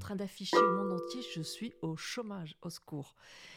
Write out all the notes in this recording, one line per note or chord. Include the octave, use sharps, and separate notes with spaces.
F4 G4 A4 B4 D6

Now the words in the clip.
train d'afficher au monde entier, je suis au chômage, au secours.